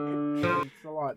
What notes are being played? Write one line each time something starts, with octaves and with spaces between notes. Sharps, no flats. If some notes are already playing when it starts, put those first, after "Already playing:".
Already playing: D3
F3